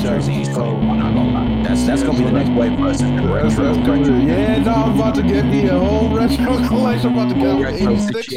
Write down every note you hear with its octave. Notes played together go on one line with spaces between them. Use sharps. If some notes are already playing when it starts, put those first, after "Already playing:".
Already playing: E1 G#3
C#3
C#3
C#3
B1 A3
A2
B3
B1
B1 A3
B1 B3
B1 C#4
C#3 B3
F#2 C#4
B3
F#1
F#1 C#4
C#3 B3
F#1
A2 A3
C#4
B1 B3
B1 C#4
B1 B3
C#4
A2 B3
C#4
B3
B1 C#4
B3
C#3 C#4
B3
E1 C#4
B3
D#2 C#4
B3
C#4
C#3 B3
C#4
D#2 B3
C#4
D#2 B3
C#4
B2 B3
C#4
B3
C#2 C#4
B3
C#2 C#4
B3
B2 A3
B2
B3
B2
E2 C#4
F#1
F#1 G#3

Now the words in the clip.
jersey is clean. So, I'm not gonna lie. That's that's Yeah, gonna be so the next wave for us. Is them that's, retro, that's coming retro. Yeah, no, I'm about to get me a whole retro collection. I'm about to get out the 86